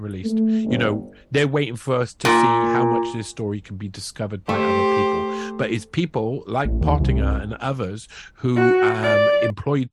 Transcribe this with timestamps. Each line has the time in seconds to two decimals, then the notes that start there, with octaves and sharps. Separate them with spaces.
0.25 A3
0.65 G1
2.25 A#2
4.49 A3 G4 C5
6.65 A1
6.81 D#2
7.00 C2
8.56 F#4
9.03 D5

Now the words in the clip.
released. You know, they're waiting for us to see how much this story can be discovered by other people. But it's people like Pottinger and others who um, employed